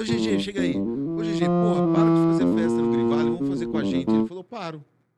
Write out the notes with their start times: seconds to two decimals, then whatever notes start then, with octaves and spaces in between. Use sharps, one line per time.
0.08 A#2
0.19 A2
0.29 G2
0.58 F2
0.74 G2
0.85 A#2
0.96 C#3
1.07 E3
1.41 F3
1.74 F3
1.85 E3
1.96 E3
2.40 F2
2.52 A2
2.63 A#2
3.40 C#3
3.57 A#2
3.74 A2
3.82 G2
3.91 F2
4.07 A2